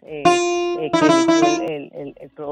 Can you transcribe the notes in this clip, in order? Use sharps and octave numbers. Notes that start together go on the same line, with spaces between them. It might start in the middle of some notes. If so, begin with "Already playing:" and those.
F4
E4
D#4
E4
E4
F4